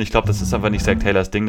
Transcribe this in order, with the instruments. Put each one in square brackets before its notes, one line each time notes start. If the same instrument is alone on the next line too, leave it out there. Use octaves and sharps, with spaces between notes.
[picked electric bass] G#2
C#2 F#3
A#2
E1 A1 E2 G2
C2 F2 A3
D1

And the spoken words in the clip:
Ich glaube, das ist einfach nicht Zach Taylors Ding.